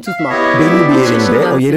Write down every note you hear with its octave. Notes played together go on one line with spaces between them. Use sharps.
F5
E5
B3 E4 G4 C#5 D#5
D5 E5
B3 D4 G4 C5 D5
B4 C#5
A4 B4
G#4 A#4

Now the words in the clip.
tutma. belli Bu bir üç yerinde yaşından o yeri